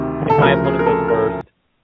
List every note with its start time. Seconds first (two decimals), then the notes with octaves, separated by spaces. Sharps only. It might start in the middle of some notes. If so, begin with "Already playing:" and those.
Already playing: D2 C3 D#3
0.30 A4
0.42 D2 C#3 F3 A#4
0.64 G#4
0.79 A#4
0.86 A4
1.08 A#4